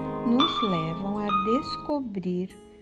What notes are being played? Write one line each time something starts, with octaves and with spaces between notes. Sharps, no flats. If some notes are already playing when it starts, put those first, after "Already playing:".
Already playing: D#3 G#3 C4
D6
C#6
D6
D#6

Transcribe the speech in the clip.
nos levam a descobrir